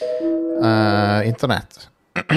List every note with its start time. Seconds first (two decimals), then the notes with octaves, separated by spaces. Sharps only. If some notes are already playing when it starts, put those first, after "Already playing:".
0.01 B4 D#5
0.20 E4
0.38 B4
0.49 D#5
0.56 E4
0.73 B4 E5
0.92 B4
1.10 B4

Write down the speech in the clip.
uh, internett.